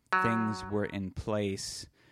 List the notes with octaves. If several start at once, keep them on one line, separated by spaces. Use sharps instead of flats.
F#3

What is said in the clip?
things were in place